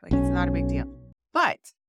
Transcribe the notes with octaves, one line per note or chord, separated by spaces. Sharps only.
B1 C#4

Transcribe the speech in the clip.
Like it's not a big deal. But